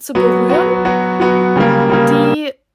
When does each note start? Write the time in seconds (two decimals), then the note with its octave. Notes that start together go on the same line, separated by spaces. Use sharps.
0.15 F#3 B3 F#4
0.49 F#3 B3 F#4
0.85 F#3 B3 F#4
1.20 F#3 B3 F#4
1.56 C#3 G3 A#3
1.90 C#3 G3 A#3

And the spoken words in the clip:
zu berühren, die